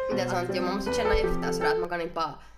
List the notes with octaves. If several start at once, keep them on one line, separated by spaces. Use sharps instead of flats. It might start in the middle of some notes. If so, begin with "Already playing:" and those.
Already playing: C5
B2
G3 C4
E2 B4
A4
C3 F3 G4
A4
A4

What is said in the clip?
Det är sant, ja, man måste känna efter sådär att man kan inte bara